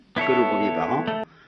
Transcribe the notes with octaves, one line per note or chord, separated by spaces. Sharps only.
B3 E4 A4 C#5
A3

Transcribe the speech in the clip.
que nos premiers parents